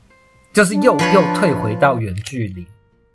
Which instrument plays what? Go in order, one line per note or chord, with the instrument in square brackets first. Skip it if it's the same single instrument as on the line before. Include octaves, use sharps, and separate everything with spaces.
[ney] D4
[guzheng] F3 B4 C#5